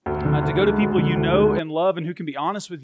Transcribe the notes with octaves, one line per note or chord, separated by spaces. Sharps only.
D2
D3
D2
G#3
D2
D3
D2
G#3